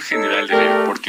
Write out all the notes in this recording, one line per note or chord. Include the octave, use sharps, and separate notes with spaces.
D#4 A4 C#5 E6
A3 G4 A#4 D5 G5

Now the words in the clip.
general del Aeropuerto